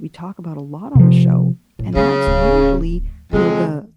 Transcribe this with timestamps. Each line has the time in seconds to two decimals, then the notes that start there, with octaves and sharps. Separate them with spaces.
0.95 C3 F3
1.79 A2
1.96 C#3 F#3
2.27 D1
3.33 F2 C#3 G#3